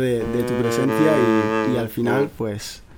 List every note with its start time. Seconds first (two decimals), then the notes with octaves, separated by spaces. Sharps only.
0.16 A#2
0.39 B2
0.62 A#2
0.86 A2
2.02 G#2